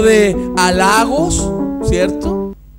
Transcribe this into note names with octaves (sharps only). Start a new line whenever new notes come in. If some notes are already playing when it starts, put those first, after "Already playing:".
Already playing: G3
F#3
B3
F#3
A3
C#4
E3
G3
C#4
A3
D4
G3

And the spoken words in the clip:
de halagos, ¿cierto?